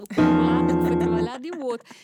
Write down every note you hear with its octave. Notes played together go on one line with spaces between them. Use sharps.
E2 F3 C#4 D#4